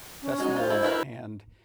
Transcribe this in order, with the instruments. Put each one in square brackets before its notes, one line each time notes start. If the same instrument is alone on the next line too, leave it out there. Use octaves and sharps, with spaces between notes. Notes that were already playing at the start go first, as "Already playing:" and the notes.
[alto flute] C#4
[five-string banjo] G#3 D#4 [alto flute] F#4
[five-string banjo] F4 [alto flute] C5
[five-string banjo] G#3 E4
E4 A#4 B4